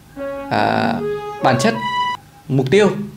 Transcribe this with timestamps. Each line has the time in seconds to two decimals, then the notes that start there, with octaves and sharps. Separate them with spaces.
0.18 C#4
0.55 A#3
0.98 G#4
1.44 C#5
1.77 B5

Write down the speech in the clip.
à, bản chất mục tiêu